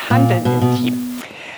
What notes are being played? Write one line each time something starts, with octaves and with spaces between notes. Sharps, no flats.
A#2
B2
B2